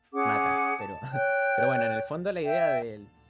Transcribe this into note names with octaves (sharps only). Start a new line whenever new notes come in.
C#4 G#4 F#5 D6
A5
C#5 G5 F#6
E5 G5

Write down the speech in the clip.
mata. Pero, pero bueno, en el fondo la idea del-